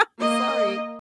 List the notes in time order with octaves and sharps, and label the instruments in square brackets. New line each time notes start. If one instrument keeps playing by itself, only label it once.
[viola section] A#3 D#5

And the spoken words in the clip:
Sorry.